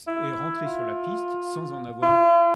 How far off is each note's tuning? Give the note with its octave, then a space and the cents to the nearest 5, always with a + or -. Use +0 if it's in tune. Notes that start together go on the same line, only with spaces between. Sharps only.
E4 +10
F4 +20
F4 -45